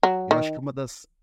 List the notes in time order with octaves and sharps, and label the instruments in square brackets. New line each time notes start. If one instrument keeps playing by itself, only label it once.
[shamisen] F#3
D#3